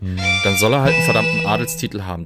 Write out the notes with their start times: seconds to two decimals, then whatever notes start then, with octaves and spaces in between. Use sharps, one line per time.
0.17 F5 D6
0.85 E3 B4 E7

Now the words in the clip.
Mhm. Dann soll er halt einen verdammten Adelstitel haben.